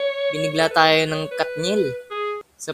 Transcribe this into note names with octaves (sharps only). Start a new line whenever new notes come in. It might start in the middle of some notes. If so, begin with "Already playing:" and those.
Already playing: C#5
A4
B4
B4
C#5
B4
G#4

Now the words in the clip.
Binigla tayo ng katnyel sa